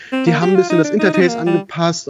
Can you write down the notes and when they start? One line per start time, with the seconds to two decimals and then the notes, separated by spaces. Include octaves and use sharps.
0.12 C4
0.27 A#3
0.42 G4
0.55 F4
0.70 D#4
0.84 D4
0.99 D#4
1.14 D#4
1.21 C4
1.28 A#3
1.46 G3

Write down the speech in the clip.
Die haben ein bisschen das Interface angepasst.